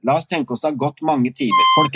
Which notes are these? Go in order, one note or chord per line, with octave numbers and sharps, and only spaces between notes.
C6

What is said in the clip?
La oss tenke oss det har gått mange timer. Folk